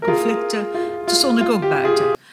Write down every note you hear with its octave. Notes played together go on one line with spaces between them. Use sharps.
A#4
F4 G#4
F4
F4
F4
G4
F4 G#4